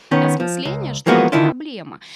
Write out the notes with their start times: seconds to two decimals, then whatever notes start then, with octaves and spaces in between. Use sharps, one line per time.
0.11 D#3 B3 C#4
0.40 F3
0.65 C#2
1.06 E3 F3 G#3 A#3 B3 F#4
1.32 D3 D#3 E4 F4